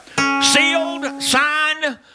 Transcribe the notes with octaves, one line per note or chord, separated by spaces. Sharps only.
C#4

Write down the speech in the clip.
Sealed, signed,